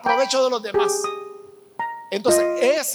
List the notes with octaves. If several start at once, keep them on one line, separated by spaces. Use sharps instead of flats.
G5 B5
G4 G#4
D#6
A#5
F4 D#5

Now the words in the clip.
provecho de los demás. Entonces es